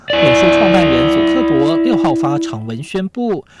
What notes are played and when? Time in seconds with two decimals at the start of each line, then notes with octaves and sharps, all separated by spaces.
0.10 E4 D5